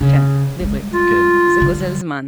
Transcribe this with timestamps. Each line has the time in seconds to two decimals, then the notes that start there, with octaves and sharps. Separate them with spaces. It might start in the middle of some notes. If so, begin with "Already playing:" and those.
0.01 C#3
0.60 G3 G#3
0.93 F4
1.60 D3 G3